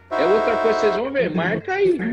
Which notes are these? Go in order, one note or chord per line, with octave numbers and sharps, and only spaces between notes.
D#4 E4 F#4 C5 E5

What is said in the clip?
É outra coisa, vocês vão ver, marca aí.